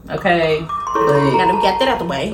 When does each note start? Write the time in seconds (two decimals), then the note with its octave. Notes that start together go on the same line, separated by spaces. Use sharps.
0.18 D#6
0.43 D#6
0.69 D6
0.87 C6
0.95 E4 A4 C#5 C#6
1.15 B5
1.34 A#5
1.53 A5